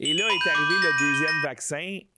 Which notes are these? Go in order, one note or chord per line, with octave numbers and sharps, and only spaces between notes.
F#7
D#7
B5
G6
D6
G6
A#6
D#7
G7
A#6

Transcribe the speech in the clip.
Et là est arrivé le deuxième vaccin